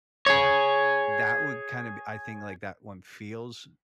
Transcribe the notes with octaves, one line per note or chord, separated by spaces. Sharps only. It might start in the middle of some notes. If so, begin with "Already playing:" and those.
G#4 C#5